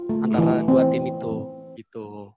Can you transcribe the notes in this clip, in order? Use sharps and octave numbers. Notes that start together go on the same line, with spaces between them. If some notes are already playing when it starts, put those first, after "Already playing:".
Already playing: F4
A3
E3
C4